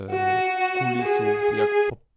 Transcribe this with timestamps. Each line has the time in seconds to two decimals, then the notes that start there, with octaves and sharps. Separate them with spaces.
0.10 F#4
1.02 G#4